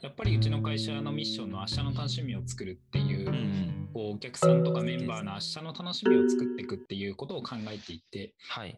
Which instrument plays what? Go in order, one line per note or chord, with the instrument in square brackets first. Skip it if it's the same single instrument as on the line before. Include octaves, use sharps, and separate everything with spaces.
[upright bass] A2
E1
[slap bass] C#3 G#3
D3 D#3 G3
G2
[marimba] E3 F#4 B4 C#5
B3 F#4 G4 A4